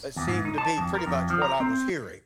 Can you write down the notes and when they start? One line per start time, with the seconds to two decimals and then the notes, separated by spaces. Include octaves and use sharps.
0.16 E2
0.28 G#2
0.45 D#4
0.58 A5
0.78 F2
0.95 A#4
1.06 F2
1.30 F3
1.42 A#5
1.60 C4